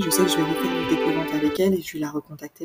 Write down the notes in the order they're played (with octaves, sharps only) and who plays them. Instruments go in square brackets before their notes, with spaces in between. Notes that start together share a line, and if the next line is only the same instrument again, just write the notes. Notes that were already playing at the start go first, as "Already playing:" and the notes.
Already playing: [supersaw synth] A4 B4
[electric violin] D4 [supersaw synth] G4
[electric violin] C4
[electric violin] D4 [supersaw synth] A4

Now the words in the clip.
Je sais que je vais refaire du dépôt-vente avec elle et je vais la recontacter